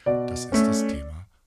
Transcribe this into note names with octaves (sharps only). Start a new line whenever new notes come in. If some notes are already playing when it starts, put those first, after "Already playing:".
B2 D5
A3 C#4